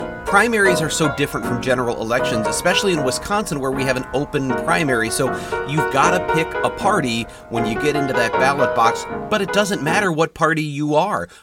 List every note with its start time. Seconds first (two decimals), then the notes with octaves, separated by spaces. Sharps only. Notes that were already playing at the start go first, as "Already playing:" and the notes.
Already playing: A#1 A#2 F3 B3 D#4 G#4 B4
0.27 A#4 C#5
0.65 G#2 F3 A#3 C#4 B4 D#5
1.04 C#5 F5
1.42 A#2 F#3 C#4
2.19 C#2 C#3 F3 B3 B4 D#5
2.33 D#5
2.45 A#4 C#5
2.70 G#4 B4
2.96 C#2 B2 A#3 D#4
3.72 B1 B2 G#3
4.49 A#2 G#3 D#4 F#4 A#4
4.69 F4 G#4
4.87 F4
5.08 F#4
5.26 G#1 F#2 C#3 F3 A#3 F#4
5.52 F#4 A#4
5.77 F#4 A#4
6.03 F2 F3 G#3 D#4 F#4 A#4
6.28 F#4 A#4
6.54 G#4 B4
6.80 A#1 A#2 F3 B3 D#4
7.56 D#2 C#3 G#3 B3 F4 G#4
7.76 F#4
7.95 F4 G#4
8.14 G#4 B4
8.33 B1 B2 F#3 A#4 C#5
8.59 B4 D#5
8.84 A#4 C#5
9.10 D#2 C#3 G#3
9.48 G#4 B4
9.86 A#2 G#3 C#4 F#4 A#4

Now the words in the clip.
primaries are so different from general elections, especially in Wisconsin where we have an open primary. So you've got to pick a party when you get into that ballot box. But it doesn't matter what party you are.